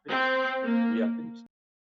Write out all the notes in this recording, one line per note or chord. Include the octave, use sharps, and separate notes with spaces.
C4
A#3